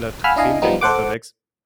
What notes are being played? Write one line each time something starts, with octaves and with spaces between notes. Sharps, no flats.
F5 F#5 G#5 B5 E6 F6
D4 E4 D#5 F5 G#5
F3 G3 B3 D#4
A4 C5 F#5 D6